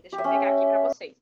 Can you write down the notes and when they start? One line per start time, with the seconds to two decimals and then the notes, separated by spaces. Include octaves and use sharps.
0.12 G4
0.18 E5
0.24 C#4